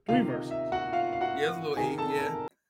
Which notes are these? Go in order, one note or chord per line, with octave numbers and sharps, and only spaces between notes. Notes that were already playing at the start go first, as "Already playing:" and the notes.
C3 D#3 F4 F5
D#5
E5
F#4 F#5
F4 F5
F5
F#4 F#5
C3 D#3 G#4 G#5
A4 A5
A#4 A#5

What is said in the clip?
three verses. Yeah, it was a little eight, yeah.